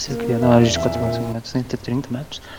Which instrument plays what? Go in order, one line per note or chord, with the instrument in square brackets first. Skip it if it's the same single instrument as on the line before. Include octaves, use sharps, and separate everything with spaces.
[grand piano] A#3
A#3
E2 E5
F1 D5
E2 E5
A#2
A#2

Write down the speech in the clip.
ser criada na área de 4,5 metros, 130 metros.